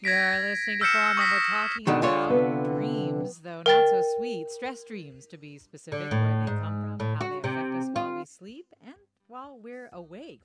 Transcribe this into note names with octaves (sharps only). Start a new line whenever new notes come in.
G#6 A#6 B6 D7
E6 F6 G6 B6 C#7 E7
C#6 D#6 A#6 B6
B2 D3 D#3 G#4
D3 F4 C#5
C3 B3 B4
A#4 G5 A6
D3
A2
G#2
A2
F#4
C3
F4